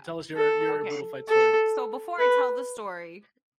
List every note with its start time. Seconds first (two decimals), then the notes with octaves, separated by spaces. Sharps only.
0.36 A4
1.29 A4
2.19 B4